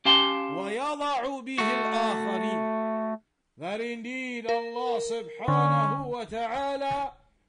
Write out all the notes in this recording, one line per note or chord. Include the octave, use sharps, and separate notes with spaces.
C#4 G4 F5 G5 A5 C6
A3 F#4
A#4
D3 C#4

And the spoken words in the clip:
ويضع به الآخرين that indeed Allah subhanahu wa ta'ala